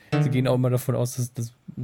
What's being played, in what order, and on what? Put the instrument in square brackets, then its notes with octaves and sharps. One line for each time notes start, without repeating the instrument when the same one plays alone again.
[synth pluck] D3 D#3 E7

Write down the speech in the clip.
Sie gehen auch immer davon aus, dass, dass,